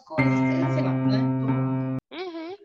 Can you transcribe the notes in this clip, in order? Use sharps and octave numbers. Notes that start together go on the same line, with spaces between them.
C3 C7
C3
C3
C3